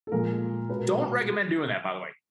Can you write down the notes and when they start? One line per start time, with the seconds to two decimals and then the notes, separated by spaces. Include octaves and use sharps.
0.07 A4
0.12 A#2 F3 G#3 A#4
0.70 B2 G#3 B4
0.79 A#4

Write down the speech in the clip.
Don't recommend doing that, by the way.